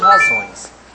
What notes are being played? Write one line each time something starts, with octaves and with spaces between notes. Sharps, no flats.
E6
A6
D7